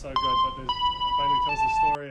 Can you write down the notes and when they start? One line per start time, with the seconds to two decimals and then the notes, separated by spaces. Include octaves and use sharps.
0.16 C6
0.69 B5
1.49 A5